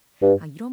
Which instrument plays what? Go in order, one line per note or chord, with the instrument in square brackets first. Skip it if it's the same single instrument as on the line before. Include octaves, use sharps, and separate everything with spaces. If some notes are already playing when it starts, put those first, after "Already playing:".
[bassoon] G2